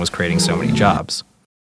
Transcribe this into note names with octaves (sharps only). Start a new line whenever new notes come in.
E3 F#3 G#4 A#4
D#2 B2 A3 A5 E6